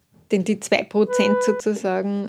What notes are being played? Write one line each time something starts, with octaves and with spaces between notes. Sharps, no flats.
B4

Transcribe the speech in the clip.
denn die 2% sozusagen